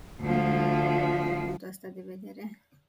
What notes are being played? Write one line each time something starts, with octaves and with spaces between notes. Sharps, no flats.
D2 F3